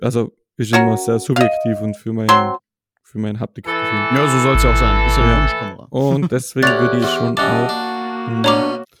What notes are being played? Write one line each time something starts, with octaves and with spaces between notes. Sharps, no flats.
C#4 F#4 A#4
D#5 F5
F#3 C4 C6
E3 A4
G#1
D2 G4 C#5 D5 F#6 A6 F7
E2
E3 G3 C#4 D#5 F#5 A5 D6
A#3 D4 F#4
B2 C#4 D4 C#5 A#5 D6